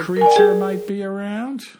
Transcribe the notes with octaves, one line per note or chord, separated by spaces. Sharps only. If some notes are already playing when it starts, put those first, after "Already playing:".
G#4 A#4 D5 G5 G#5